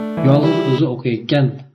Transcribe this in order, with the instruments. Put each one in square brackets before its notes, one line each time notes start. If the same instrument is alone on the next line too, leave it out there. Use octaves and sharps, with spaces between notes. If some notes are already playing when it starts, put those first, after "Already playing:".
Already playing: [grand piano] A3 [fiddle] D4
[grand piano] E3
[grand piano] G3 [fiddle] E4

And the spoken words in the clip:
yolg'iz o'zi o'qiyotgan